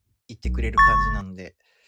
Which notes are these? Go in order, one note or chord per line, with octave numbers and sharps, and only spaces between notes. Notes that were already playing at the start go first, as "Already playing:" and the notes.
B1
F#1 C#6 A6